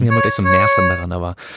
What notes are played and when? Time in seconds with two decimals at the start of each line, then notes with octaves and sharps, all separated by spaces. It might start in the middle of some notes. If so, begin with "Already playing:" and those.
0.11 C#5
0.45 C#5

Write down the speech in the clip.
mich immer gleich so nervt dann daran, aber